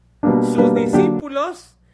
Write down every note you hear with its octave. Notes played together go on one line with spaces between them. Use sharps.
B2 G3 A#3 D4
B2 G3 A#3 D4 B4
A#4
D3 F#3 A#3 D4 G4